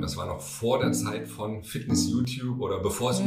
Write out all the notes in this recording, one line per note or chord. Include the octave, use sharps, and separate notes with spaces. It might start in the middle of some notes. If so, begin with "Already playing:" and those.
Already playing: C#3 F#3 A3
A2 F3 B3 D4
F#2 F3 B3 D4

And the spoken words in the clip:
Das war noch vor der Zeit von Fitness YouTube oder bevor es Mhm.